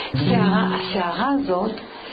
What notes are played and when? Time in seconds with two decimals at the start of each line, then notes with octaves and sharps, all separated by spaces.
0.14 C3
0.20 D3
0.27 F#3